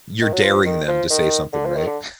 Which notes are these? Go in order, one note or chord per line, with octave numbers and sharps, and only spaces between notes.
D#3
F#3
F3
D#3
F3
D#3
D3
F3
D#3
D3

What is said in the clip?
You're daring them to say something, right?